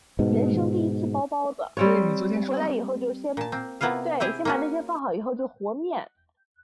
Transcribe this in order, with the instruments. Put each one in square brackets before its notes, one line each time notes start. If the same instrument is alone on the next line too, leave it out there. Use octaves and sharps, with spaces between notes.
[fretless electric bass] G#2 B2
[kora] G3 C4 C#5
[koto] A#2 A5
A#3 C4
C3 A#3 B3 E4 F4 F5
C4 E4 G4 G#4
A#3 C#4 F#4